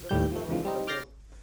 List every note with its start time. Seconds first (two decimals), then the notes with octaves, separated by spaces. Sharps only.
0.09 D#2 A2 G3 G6
0.32 F3 A3
0.49 E2 G#2 C#3 E3 F3
0.65 G3 C4 D#4
0.87 D6 F6 G6 A6 A#6 C7